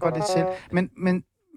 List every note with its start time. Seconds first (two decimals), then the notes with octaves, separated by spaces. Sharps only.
0.02 F3
0.11 B2
0.20 G#3
0.29 F#3